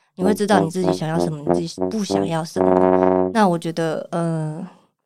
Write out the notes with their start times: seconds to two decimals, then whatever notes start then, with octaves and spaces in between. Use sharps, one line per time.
0.21 F#2
0.52 G2
0.83 F#2
1.15 F2
1.47 F2
1.78 F#2
2.10 G2
2.56 F#2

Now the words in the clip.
你会知道你自己想要什么，你自己不想要什么。那我觉得，呃。